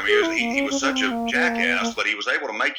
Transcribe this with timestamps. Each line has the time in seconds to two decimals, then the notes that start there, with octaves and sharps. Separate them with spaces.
0.08 G#4
0.22 E4
0.39 A#3
0.54 C#4
0.70 C#4
0.81 C#4
0.91 C4
1.11 A#3
1.33 B3
1.48 A#3
1.64 B3
1.80 A#3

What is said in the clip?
I mean, was, he, he was such a jackass, but he was able to make